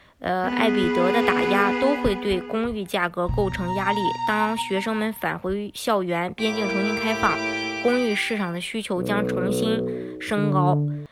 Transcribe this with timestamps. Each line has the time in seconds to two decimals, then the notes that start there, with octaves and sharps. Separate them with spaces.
0.44 B3 G#4
3.29 B2 A#5
6.39 A2 A#3 E4 G4 D6
8.97 B1
10.37 D3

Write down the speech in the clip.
呃艾比德的打压，都会对公寓价格构成压力。当学生们返回校园，边境重新开放，公寓市场的需求将重新升高。